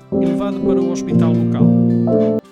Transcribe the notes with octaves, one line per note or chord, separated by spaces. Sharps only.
G3 C4 G4
G3 C4 G4
A#2 F3 A#3
A#2 F3 A#3
A3 D4 A4 C5 E5